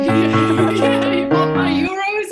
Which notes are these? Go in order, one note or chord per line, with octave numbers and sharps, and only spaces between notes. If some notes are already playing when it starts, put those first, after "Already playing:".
Already playing: C#4
A2
A2
A2
C#4
C#4
D#3
F#2